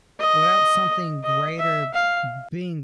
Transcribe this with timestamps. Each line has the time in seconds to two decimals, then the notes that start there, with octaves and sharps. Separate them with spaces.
0.20 D#5
1.24 D#5
1.59 E5
1.94 F5